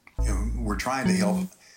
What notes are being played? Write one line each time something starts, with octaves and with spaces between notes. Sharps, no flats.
A1
F#3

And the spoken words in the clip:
And we're trying to help